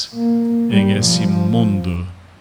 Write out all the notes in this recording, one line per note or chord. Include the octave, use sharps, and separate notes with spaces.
A#3
G3
F3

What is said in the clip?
em esse mundo